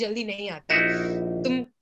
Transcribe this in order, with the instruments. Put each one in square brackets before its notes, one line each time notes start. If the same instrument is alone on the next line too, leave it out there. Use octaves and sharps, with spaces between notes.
[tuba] A#1 [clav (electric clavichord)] D#4 E4 F#4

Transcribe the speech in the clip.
jaldi nahi aata hai mm. tum